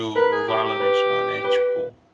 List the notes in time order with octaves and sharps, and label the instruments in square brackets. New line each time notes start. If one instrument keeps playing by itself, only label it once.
[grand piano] A#4 [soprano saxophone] B4
[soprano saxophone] G#4
G4
G4
[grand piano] B4
B4